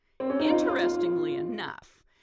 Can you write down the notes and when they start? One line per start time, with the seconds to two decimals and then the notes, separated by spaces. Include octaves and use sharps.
0.20 C4
0.30 C#4
0.40 D#4
0.50 F4
0.68 F4
0.87 F4